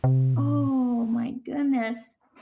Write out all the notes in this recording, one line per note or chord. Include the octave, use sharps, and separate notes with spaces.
C3
A#2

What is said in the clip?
Oh my goodness.